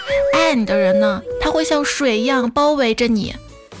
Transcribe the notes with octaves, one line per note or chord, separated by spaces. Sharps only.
C#5
C#5
B4
B4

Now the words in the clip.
爱你的人呢，他会像水一样包围着你；